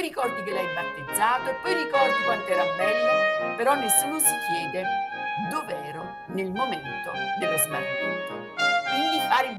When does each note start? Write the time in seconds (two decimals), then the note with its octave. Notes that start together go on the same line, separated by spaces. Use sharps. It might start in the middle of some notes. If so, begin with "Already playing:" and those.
0.21 C3 F3 C4 C#5
0.50 D#3 A#3 C#4 C5
0.78 C#3 G#3 C#4
1.07 C3 D#3 G#3 C4 D#4 A#4
1.37 C3 F3 C4 D#4
1.65 D#3 G#3 D#4 A#4
1.94 C#3 G3 C4 D#4 C#5
2.23 C3 F3 G#3
2.51 F3 G#3 D#4 C#5
2.80 C#3 G#3 D#4 D#5
3.10 D#3 G3 C4
3.39 A#2 F3 C4
3.67 C3 F3 G#3 C#4 G5
3.96 C3 D#3 G3
4.24 D#3 A#3 C#4 G#5
4.54 C#3 F3 C4
4.83 A#2 G3 A#3 G5
5.12 A#2 F3 C4 D#4 G#5
5.40 C#3 F3 A#3 D#4
5.69 F3 A#3 D#4 G#5
5.98 C3 G3 A#3
6.26 D#3 G3 A#3 D#4
6.55 D#3 A#3 C#4 G5
6.84 A#2 G3 C#4 G#5
7.13 C3 G3 A#3 G5
7.42 C#3 F3 G#3 C#4 D#5
7.71 C3 G3 C#4 C#5
7.99 F3 G#3 C4 D#4
8.29 A#2 G#3 D#4
8.58 D#3 G#3 C#4 F5
8.86 C3 G3 C#4 G5
9.16 C3 G3 C4 D#4